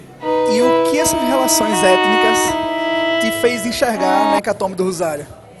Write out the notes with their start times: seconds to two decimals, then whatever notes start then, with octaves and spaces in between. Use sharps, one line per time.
0.23 D#4 B4
0.61 E4
0.98 D#4 E4
1.72 F#4
2.47 E4
3.97 C#4 D#4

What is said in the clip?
E o que essas relações étnicas te fez enxergar na Hecatombe do Rosário?